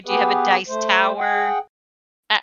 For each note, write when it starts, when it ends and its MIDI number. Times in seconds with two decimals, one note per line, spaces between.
0.06 0.56 59
0.06 0.56 67
0.06 0.56 68
0.06 0.56 71
0.68 1.12 57
0.68 1.12 72
1.19 1.58 68
1.19 1.58 78
1.19 1.58 79